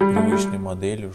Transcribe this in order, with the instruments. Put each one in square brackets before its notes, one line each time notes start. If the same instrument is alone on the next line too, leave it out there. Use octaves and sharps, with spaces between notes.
[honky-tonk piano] G3
A3
G3